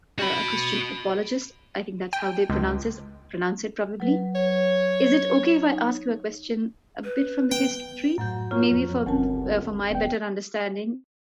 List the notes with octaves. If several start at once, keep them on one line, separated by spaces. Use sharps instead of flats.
F#4 B5
G5
C#2
F#3 B4
C#5
D#4
B4
B3 G5
F#2 A2 F#3 G6
F4 C#5 A#5 C#6
F2
G1 D2 C4 C#4 A#4 A5
E1 B3 D5 G5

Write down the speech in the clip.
a Christian apologist. I think that's how they pronounce it, pronounce it probably. Is it okay if I ask you a question a bit from the history, maybe for uh, for my better understanding?